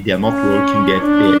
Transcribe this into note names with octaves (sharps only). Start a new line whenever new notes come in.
C#4
D4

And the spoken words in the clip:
they are not working; they they,